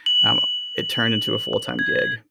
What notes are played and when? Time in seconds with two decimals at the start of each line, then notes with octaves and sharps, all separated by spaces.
0.06 F#7
1.79 G#6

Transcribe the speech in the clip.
um, it turned into a full time gig.